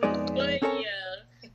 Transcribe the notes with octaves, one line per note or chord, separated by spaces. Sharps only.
F2 G#3 B3 D#4 G#4 D5
C4 C#4 A4 A#4 C#5 G#5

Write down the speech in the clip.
yeah. But yeah,